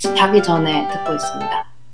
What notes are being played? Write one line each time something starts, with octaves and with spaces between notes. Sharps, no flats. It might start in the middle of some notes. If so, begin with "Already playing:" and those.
G3 G4
D5
F5
E4
G4
D5
E5
G5
A4